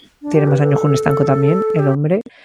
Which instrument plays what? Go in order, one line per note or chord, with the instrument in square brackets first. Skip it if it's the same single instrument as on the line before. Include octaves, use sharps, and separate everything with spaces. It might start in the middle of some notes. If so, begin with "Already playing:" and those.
[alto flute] D4
G4
B4
A4
G4